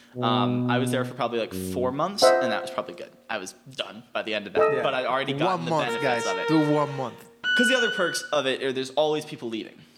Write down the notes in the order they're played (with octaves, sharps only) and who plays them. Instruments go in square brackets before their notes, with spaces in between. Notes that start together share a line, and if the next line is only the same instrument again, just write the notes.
[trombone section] B2
F#2
[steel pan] C5 D#5 E5 F#5
A4 D#5 E6
[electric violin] A#4
F#6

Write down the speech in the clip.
Um, I was there for probably like four months, and that was probably good. I was done by the end of that. Yeah. But I'd already gotten one the month, benefits guys. of it. Do one month. Because the other perks of it are there's always people leaving.